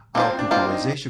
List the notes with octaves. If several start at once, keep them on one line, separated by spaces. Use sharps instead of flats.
A#3 C4 F4 C5
D4
A#3 C4 F4 C5
D#4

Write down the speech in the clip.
au kukuwezesha